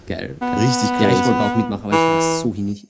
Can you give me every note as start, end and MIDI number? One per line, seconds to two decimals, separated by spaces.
0.41 1.83 59
1.92 2.43 52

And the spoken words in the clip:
Geil, geil. Richtig Ja, crazy. ich wollte auch mitmachen, aber ich war so hinig.